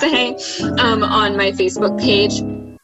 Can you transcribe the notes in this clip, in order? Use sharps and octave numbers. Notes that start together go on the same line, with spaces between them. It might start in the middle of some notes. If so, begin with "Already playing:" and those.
E4 G4 C#5 D5 F#5
F#1 C2 A2 D4 E6 F#6
F#1 C4 G#6 A#6
G#3 A3 F4 G#4 D5
C#2 G#2 B3 E4 D5 E7